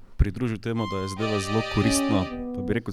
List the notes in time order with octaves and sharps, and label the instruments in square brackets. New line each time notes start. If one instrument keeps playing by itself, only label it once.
[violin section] C6
G4 D5 D#5
[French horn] C#4
B3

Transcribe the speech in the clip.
pridružil temu, da je zadeva zelo koristna, pa bi rekel